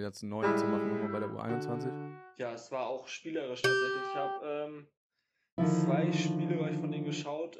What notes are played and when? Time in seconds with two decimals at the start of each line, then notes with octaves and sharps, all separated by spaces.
0.42 A2 G3 G#3 E4
1.49 D3 F#4
3.64 G4
5.58 D3 D#3 F3 E4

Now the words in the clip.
Jetzt einen neunten zu machen nochmal bei der U21. Ja, es war auch spielerisch tatsächlich. Ich habe ähm, zwei Spiele, glaube ich, von denen geschaut.